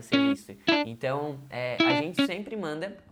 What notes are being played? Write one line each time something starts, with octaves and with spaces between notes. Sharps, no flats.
C#4
E4
D4
E4
D4
C#4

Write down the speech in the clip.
serviço. Então é, a gente sempre manda